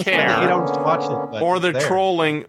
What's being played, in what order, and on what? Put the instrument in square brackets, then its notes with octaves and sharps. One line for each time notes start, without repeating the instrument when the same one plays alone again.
[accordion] D3 A#3 B3 C#4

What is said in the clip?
Eight care to watch it, or they're there. trolling